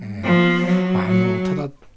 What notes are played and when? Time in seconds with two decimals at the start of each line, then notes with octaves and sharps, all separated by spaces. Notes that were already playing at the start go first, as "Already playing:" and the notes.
0.23 F3
0.65 F#3
1.07 F#3